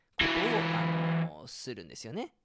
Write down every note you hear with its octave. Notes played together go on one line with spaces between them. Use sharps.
E3 F#3